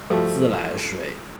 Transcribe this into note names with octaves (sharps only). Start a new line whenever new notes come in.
F3 G3 A3 F#4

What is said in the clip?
自来水、